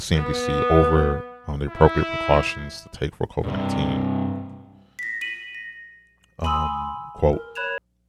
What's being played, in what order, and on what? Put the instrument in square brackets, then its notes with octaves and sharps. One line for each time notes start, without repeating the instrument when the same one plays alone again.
[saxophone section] B3
[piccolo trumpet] E4
[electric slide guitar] G2 C3
[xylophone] A#6 B6
B6 D#7 F#7
A#6
G#5 B5 C6 D#6 E6
A#4
C#5 B5 F#6 G#6 E7 F7